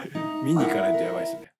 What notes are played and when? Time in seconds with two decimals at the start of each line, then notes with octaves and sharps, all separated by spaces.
0.15 D#4
0.59 B3 E4 A#4 F#5
0.94 E4 A#4